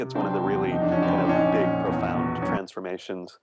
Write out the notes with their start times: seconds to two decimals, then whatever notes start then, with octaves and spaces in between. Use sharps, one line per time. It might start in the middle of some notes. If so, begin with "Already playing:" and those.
Already playing: C3
0.14 F#3 C4 D4
0.43 E2
0.71 F2 D#4
0.81 D4
0.92 C#4
1.00 C#3 C4 D4
1.25 D4
1.28 A#1 C#4 D#4
1.57 A#2
1.86 E2
2.15 B2
2.42 F#3 C#4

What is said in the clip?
it's one of the really kind of big profound transformations